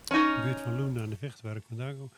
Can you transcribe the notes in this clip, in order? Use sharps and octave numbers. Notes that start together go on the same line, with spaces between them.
C#4 D#4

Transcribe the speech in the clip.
de buurt van Loen aan de Vecht, waar ik vandaan kom.